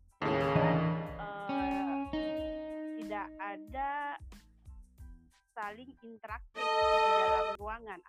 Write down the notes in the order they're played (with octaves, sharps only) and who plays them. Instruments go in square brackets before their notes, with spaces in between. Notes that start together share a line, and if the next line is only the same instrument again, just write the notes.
[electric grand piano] D#2 A2 [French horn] C#3
[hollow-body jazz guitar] E3 D4 D#5
[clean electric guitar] C#4
D#4
[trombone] A4 [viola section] D#5